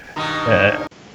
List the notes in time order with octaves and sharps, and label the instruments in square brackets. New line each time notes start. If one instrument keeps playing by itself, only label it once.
[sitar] G2 B2 D#3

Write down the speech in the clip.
Eh,